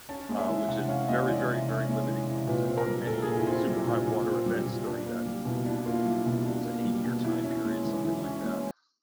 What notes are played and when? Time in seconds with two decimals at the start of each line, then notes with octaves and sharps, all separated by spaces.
0.09 C#4 A5
0.29 G#3
0.39 E5
0.49 E3
0.68 C3 F#5
0.89 C#4 F5
1.08 G#3 D#5
1.28 E3 D5
1.48 C3
1.68 C#4
1.88 G#3
2.08 E3
2.28 C3
2.47 A#2 B4
2.68 C4
2.78 A#4
2.88 G3
3.07 A#2 A4
3.22 G#4
3.27 A#2
3.37 E4
3.47 C4
3.52 E4
3.67 G3
3.87 A#2
4.07 A#2
4.27 C4
4.46 G3
4.66 A#2
4.87 D4
5.06 A#3
5.26 G3
5.45 B2 E4
5.65 D4 E4
5.86 A#3 F4
6.05 G3 E4
6.26 B2
6.45 D4
6.66 A#3
6.85 G3
7.04 B2
7.24 E3 E4
7.44 C#4
7.65 G#3
7.85 E3
8.05 E3
8.24 C#4
8.44 G#3